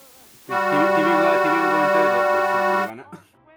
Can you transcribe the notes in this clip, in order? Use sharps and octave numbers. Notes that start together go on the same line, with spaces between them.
G3 F#4